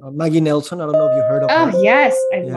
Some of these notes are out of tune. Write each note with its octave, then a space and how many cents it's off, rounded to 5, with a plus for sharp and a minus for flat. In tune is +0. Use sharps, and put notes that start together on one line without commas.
D#5 +15
C5 +0